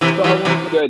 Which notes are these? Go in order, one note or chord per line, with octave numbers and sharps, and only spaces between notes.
C3 E3
E3 G3
C3 E3